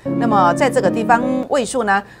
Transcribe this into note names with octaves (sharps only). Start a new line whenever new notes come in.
C#3 F3 A3 C#4 E4 C#5
D5
D#3 F#3 A3 D#5
C#5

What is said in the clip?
那么在这个地方位数呢，